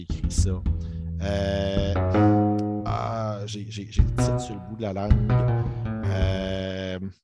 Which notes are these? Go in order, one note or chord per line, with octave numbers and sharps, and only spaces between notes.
E2
F2
F#2
E2
F2
F#2
G#2
A2
A#2
B2
A#2
B2
A#2
A#2
A2
G2
F#2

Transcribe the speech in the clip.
écrit ça. Euh, ah, j'ai le titre sur le bout de la langue. Euh,